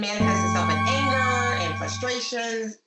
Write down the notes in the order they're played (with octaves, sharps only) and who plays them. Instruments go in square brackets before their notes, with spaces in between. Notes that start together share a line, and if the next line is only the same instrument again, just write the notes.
[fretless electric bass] G2 F3 A3 [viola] G5 C#6